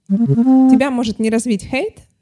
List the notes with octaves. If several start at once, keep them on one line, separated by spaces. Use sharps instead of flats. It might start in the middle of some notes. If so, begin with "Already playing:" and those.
G3
A#3
C#3
A#3
C4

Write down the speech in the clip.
тебя может не развить хейт